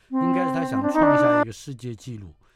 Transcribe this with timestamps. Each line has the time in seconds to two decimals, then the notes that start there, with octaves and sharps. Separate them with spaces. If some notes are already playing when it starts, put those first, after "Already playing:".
0.11 C4
0.73 C4
0.83 D4
0.93 D#4
1.03 D4